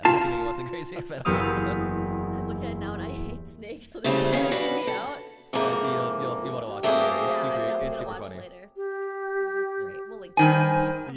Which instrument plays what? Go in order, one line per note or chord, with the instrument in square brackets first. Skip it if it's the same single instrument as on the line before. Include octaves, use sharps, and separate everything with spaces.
[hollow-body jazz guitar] F4 A5
[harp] F#1 E2 B3 G4 F5 D#6
[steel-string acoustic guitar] A#2 C#3 G3 A3 C4 E4
E2 D#3 B3 C#4 F5
D4 F#4 B4
A4
F2 G#2 E3 A#3
F#3 A3 A#3 C4 G4 G#4
[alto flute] G4
[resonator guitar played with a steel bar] G2 D#3 G#5 [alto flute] C5